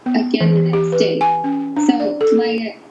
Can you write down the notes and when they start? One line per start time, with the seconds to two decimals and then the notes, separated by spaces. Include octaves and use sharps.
0.06 B3
0.41 E3
0.73 G4
0.92 B4
1.21 G#5
1.44 C#4
1.76 D4
2.00 D5
2.21 A4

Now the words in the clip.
again the next day so my